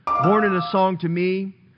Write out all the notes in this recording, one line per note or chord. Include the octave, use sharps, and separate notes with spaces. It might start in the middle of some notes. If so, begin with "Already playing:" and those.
D6
F5
E6